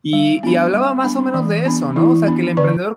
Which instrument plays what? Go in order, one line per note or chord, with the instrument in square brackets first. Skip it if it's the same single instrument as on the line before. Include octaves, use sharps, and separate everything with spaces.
[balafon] G3
B3 D4
G3
B3 D4
E3
B3 D4
E3 E4
B3 D4
D3 B4 D5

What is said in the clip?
Y, hablaba más o menos de eso, ¿no? O sea, que el emprendedor